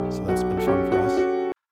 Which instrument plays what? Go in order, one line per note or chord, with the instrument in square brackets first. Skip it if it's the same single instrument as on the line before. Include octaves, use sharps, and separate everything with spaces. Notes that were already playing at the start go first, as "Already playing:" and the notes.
Already playing: [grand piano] B1 [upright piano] G4
[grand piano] B1 [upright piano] F#4
[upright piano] A4
[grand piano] C#4 [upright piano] G4
[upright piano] F#4
[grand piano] C#4
[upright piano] F#4